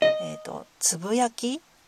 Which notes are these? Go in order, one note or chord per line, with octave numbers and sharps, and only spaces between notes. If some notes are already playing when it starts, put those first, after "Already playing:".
D#5